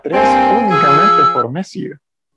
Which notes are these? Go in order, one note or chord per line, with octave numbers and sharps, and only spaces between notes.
G2 A#3 C4 G#5
F3 G#4 E6